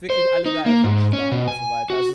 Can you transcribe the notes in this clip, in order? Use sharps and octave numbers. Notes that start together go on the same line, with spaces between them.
C5
D#4
A#3
G#2
C#4
B2
G#5
F#4